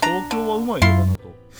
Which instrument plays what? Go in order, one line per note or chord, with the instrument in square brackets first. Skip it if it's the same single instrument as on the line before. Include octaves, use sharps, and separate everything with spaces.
[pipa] D4 A#5
D3
[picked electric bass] F#2 [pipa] E4 F4 C6